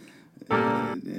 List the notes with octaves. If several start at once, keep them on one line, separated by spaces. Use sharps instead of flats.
A#2 G3 A#3 A4